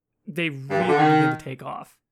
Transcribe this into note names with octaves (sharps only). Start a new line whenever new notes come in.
G2
A#2
D3
D#3